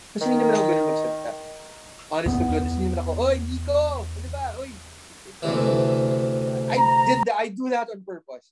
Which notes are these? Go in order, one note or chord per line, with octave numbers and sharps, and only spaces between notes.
D#3
E2 B3
D2 C3 E3
A#5